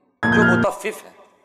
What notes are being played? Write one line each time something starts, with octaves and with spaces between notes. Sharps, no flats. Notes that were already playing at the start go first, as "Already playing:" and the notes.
A#2 F3 A#3 G#6
G6
F6